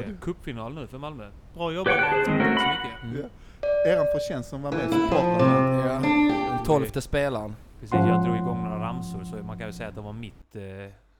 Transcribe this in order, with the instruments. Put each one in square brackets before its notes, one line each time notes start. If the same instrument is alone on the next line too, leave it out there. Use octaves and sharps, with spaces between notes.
[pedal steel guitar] G4 B4 C#5 F#5 G5
A5 F#6
G#4 C5
D#3 F3 G#3 C4
A3 C#4 F#4 A#4
F#5 B5
[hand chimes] D5
[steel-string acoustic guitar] E3
E4
F3
C3
D4
G4
[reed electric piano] G#2 F3 C#4 F#5 C6